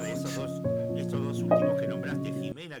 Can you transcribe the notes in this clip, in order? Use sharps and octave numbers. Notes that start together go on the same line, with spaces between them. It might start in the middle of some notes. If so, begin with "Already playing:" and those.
Already playing: C#3 F3 D#5
C#3
F3
A#2 C#5
F3
A#2
F3
D#5
C#3 C#5
F#3
C#3
F#3